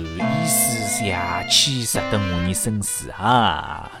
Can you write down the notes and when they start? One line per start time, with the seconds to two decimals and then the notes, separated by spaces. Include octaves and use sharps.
0.20 B2 A3 F5 G#5
1.95 C4 D5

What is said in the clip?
意思，邪气值得我人深思啊。